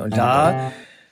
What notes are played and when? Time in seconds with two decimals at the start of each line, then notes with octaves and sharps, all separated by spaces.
0.12 A2
0.23 B2
0.33 F2
0.44 C3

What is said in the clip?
Und da